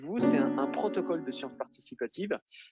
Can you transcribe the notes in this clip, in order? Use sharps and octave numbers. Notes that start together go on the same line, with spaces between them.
C#3 F#3 A#3 B3 C#4 D4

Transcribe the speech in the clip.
vous, c'est un, un protocole de sciences participatives